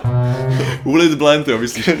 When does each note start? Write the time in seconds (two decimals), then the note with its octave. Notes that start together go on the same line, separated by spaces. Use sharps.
0.04 B2
0.33 C3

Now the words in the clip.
Ulit blend, jo, myslíš?